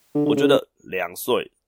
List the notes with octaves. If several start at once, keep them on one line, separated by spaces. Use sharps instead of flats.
D3
D3
C#3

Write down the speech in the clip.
我觉得两岁